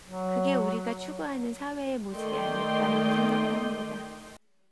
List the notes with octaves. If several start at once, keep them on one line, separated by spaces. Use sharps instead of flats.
F#3
D#3 A3 D5 D#5 G5 C6